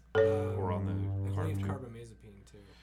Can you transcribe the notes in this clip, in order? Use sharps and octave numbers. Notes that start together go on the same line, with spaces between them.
G2 A4 C#5